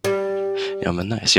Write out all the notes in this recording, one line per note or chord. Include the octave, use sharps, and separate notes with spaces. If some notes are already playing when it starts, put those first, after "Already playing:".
G3